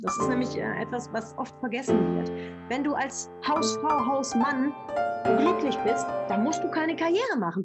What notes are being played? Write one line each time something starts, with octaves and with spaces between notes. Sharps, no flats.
D6
F2 D3 G3 C6
F2 F3 A3
C6
A2 A3 D6
D6
C6
G5
A5
D5
F5
C2 C3 A3 F5
C6
G5
G5
F5
D5
F5
F5